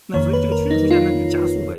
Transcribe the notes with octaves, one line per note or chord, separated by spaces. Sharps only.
F2 D#3 A#3 C#5
B4
A#4
D#4
F4